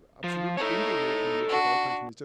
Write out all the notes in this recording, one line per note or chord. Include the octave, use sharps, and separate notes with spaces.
F3
D#4 A4 C#5
D4 F#4